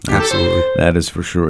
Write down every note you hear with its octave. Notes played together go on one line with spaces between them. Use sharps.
G4
A4
C5